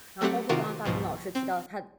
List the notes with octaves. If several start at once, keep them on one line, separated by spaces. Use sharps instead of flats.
F#3 A3 C4 G4 F#5
C3 D#3 F4 F#4 A#4
C#2 G#2 B2 F3
C4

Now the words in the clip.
然后，包括刚刚大葱老师提到他。